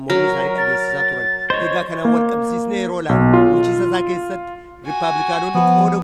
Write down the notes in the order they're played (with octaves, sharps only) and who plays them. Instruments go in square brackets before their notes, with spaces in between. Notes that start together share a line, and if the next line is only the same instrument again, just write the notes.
[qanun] F#3 [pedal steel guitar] A#4
[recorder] A6
[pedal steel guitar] C5 C#5 [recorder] D#5
[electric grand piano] A#3
B1
F4
[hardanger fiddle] F#4 G#5
[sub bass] F3 [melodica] B3